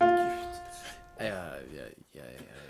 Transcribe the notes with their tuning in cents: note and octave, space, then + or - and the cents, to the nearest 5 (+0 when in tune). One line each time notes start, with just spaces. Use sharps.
F4 +10